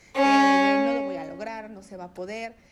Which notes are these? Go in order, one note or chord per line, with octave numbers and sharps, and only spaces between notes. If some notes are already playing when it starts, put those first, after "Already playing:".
C#4